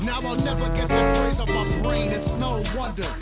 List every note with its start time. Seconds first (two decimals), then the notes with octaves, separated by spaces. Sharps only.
0.21 E3
0.89 F#3 A#3 C#4 A4
1.47 D2 D#4 G4 E5
1.84 D4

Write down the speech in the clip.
Now I'll never get that phrase off my brain. It's no wonder.